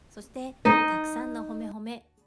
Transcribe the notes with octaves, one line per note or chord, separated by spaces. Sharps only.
D#4 D#5